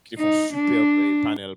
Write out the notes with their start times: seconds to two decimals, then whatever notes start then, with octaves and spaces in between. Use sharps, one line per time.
0.19 D#4
0.54 D4